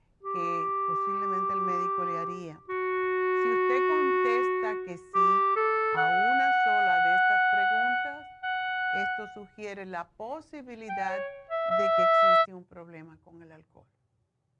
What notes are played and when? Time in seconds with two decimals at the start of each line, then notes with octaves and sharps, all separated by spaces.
0.23 G4
2.69 F#4
5.15 G4
5.56 A4
5.97 F#5
8.43 F#5
10.89 G5
11.09 C#5
11.51 E5
11.71 E5